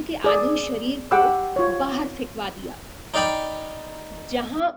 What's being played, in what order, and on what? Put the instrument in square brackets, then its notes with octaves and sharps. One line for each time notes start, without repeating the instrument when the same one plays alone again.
[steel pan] G#4 D5 E6
G4 F#5 G5 B5 D6 E6
F4 C#5
[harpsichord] D#4 D5 F5 G5 B5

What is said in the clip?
के आधे शरीर को बाहर फेंकवा दिया। जहाँ